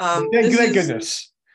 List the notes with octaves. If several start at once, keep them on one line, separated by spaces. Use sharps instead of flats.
A4
B3
E4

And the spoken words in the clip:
Um, Thank, thank is- goodness.